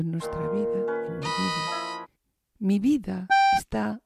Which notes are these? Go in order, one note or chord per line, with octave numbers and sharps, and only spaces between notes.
A#2 D#3 C6
C#4 B4
D#5 B5
F3 E4
G5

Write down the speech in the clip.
en nuestra vida, en mi vida? ¿Mi vida está